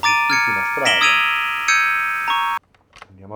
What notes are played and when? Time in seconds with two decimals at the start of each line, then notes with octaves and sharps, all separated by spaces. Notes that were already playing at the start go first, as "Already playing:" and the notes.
0.03 A#5 D6 A6 D7 D#7
0.30 F6 G#6 C#7
0.85 A#6 B6 D7 E7 F#7 G7
1.01 D#6 E6 G#6 D7 D#7 F7
1.68 E6 G6 G#6 C#7 D#7
2.28 A#5 C#6